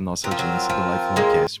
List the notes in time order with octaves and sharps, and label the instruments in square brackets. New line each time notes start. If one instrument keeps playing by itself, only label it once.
[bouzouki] F#3 [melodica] C4 F4 A#4
[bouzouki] F3
F#3
F3
G#3 A#3